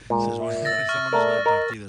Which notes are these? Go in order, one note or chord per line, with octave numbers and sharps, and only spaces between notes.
A#2 G#3
E5
E6 A6 A#6
C#6 F6
A3 A#4 D5
A#4 D#5